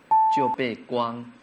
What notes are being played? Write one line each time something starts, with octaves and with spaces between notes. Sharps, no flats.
A5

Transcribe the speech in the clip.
就被光。